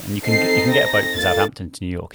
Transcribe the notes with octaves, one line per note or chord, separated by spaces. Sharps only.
C4 D#4 A4 C7
A#6
A#3 F4 A4 A6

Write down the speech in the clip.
And you can you can get a boat from Southampton to New York.